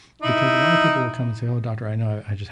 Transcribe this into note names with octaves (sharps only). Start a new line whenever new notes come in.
D#4 E4